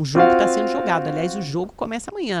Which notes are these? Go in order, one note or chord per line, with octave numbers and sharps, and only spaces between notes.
C4 F4 F#4 F5